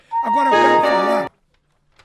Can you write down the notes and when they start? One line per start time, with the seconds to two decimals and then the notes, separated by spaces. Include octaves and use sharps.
0.14 A#5
0.52 A#2 D#4 G#4
0.83 C#4 F#4 D5